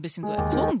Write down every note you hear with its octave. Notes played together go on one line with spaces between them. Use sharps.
G#3
D#2
D#3